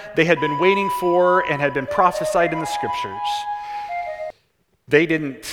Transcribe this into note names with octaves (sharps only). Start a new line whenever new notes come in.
B5
D5
D#5
F5
B5
G#5
B5
G#5
G#5
F5
D#5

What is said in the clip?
they had been waiting for and had been prophesied in the scriptures. They didn't